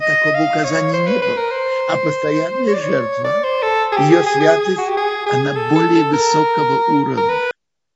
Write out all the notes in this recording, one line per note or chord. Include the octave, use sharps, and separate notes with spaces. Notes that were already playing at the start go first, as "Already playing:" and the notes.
Already playing: D#5
F5
C#5
C5
B4
B4
A#4
C5
C#5
D5
C#5
D5
C5
A4
G#4
G4
G#4
G#4
G#4
F#4
G4
G#4
G#4
A4
A4
A4
A#4
A#4
B4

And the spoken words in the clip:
такого указания не было. А постоянная жертва, ее святость, она более высокого уровня.